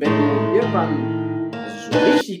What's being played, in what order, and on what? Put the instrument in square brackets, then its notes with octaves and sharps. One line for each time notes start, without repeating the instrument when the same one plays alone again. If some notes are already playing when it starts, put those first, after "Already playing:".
[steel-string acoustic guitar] A2 D#3 G#3 A3
A2 D#3
A#3
F2 A3 D4 D#4 B4 G#5